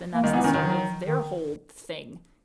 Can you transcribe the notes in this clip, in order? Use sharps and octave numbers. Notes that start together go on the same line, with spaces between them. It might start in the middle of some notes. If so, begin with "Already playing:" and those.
A#3
D#3 G#3
E3 B3
D#3 C#4
D#3
F#3
D#3